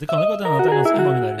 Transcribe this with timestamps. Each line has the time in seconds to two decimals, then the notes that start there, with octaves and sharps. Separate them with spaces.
0.09 E5
0.18 D#5
0.45 A#4
0.59 F#4
0.68 A#4
0.72 G#4
0.85 E4
0.99 F#4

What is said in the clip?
Det kan jo godt hende at det er ganske mange der ute.